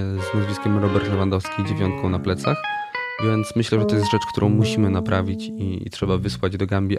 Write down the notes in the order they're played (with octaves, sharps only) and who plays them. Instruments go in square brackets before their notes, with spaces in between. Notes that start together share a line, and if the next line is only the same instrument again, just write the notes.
[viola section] G4 A#4 C5 C#5
C#4
C4 D4 F4 G#4 C5
[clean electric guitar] D#4
D#3
C#3
C#2
D#5
G#5
B4
D5
[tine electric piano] G#3
A#5
B2
A3
B1